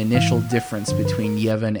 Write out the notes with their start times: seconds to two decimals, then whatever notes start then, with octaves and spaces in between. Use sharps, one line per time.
0.15 G#2 E3 F5
0.52 F#5
0.88 G2 D3 F3 C5
1.05 B4
1.24 A#4